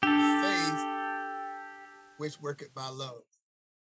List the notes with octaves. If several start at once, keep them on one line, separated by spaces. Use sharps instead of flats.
D4 G4 A4 E6